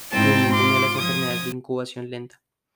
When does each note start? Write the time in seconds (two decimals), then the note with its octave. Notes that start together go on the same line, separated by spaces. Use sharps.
0.11 G#2 C4 E4 G5 A5
0.52 F4 C6 D6
0.98 F3 D#6 G#6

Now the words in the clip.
ni en ninguna de las enfermedades de incubación lenta.